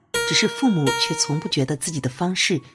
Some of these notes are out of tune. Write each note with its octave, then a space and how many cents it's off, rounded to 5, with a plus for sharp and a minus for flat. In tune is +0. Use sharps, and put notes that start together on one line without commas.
A#4 +10
A#4 -5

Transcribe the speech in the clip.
只是父母却从不觉得自己的方式